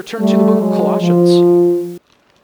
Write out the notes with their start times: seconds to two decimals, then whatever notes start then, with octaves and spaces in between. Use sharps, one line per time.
0.18 G3 A3
0.59 F#3 G#3
1.01 F3